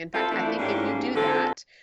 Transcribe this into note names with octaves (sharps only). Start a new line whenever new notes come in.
C4 E4 F4 A4
E3 A3 D4 E4
G#2 F3 A#3 C#4 G4
D3 C4 F4 A4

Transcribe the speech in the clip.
In fact, I think if you do that,